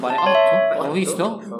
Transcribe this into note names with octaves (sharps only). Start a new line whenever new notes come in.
A5
C6
C#5
E5